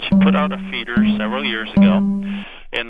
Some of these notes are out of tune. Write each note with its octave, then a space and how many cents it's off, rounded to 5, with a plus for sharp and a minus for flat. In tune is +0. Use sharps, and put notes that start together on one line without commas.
G3 -35
G#3 +30
G3 +20